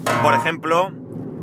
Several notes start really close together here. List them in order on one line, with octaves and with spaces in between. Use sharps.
A#2 E3 D#3